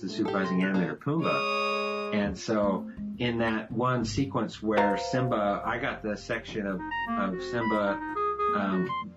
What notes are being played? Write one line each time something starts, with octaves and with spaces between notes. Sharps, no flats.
G#2 A3 D4
G4 A4
C3 C6 A#6
F#6 F7
B1 A#2 A#3 D4 F#4
G#3 C#5 D#6
A3
G#3
D#2
C3 D#3
G#1
G2
B4 C5 F5 A#5
D#4
A#5
A#3
F#4
B5
D#4
D#4
G#4
G#4
A3
F#4
C6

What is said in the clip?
the supervising animator Pumbaa. And so in that one sequence where Simba, I got the section of, of Simba um,